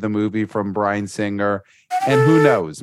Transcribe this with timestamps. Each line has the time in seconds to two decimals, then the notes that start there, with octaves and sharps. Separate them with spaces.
1.91 F#5
2.01 G5
2.10 A4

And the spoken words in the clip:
the movie from Bryan Singer. And who knows,